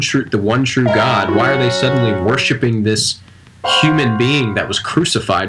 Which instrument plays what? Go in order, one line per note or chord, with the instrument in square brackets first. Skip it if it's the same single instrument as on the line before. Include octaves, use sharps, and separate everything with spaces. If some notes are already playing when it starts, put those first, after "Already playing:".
[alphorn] G#3 [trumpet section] E4 A#4 [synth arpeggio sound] D#5
[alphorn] F#3 [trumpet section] C#4 F#4 [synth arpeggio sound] E4
[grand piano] C5 F5 F#5 B5 C#6